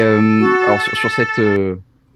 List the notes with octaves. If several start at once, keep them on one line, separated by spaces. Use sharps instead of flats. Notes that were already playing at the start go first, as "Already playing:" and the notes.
Already playing: A4
F#4